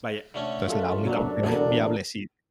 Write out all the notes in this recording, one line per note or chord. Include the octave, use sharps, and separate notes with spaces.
D3 A3 C#4
F#2 G#3 F4 A4 E5
C3 F#3 D4
E1 D3 A4 A#4